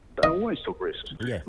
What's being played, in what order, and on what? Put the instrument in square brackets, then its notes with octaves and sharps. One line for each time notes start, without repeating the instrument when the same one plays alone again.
[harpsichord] D#5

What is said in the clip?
they always took risks. Yeah.